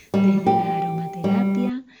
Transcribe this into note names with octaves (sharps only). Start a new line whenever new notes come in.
G3
G4
G3